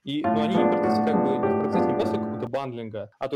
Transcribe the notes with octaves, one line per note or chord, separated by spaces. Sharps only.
A2 F4
F3 G#3 B3 D4
A2 F#4
F3 G#3 B3 D4
A2 G4
F3 G#3 B3 D4
A2